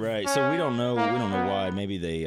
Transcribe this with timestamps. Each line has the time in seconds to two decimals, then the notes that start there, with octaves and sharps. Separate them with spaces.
0.25 C#4
0.97 A#3
1.32 B3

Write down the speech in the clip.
right. So we don't know. We don't know why. Maybe they.